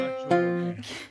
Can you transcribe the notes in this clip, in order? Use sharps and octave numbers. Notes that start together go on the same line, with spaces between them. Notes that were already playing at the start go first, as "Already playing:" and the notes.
Already playing: C4
F3 F4